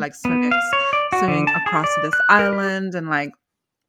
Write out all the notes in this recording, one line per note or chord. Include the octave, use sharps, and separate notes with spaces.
B3
F5
C#5
D5
F#4
D3
A5
G#4
D5
F#6
A#4
G4